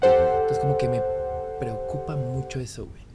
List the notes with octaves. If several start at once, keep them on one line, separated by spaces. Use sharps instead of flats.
G4 A4 C5 F#5